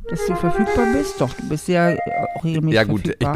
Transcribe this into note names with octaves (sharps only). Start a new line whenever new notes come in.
A#4
G#4
F4
F4
G4
G#4
G4
D#5
F5
F5